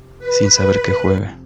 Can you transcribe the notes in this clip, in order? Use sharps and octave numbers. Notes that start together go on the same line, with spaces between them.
B4